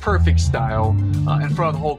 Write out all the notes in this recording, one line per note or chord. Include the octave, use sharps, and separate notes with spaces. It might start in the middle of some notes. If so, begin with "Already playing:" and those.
E2
C2 C#3 G3
G2 A3 D4
D3
G2 D#3 A3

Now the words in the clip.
perfect style, uh, in front of the whole